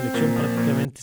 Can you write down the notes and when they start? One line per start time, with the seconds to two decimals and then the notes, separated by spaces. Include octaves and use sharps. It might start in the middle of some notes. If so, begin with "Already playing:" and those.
Already playing: C4
0.14 A#2
0.36 F3
0.57 A#2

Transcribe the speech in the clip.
elección prácticamente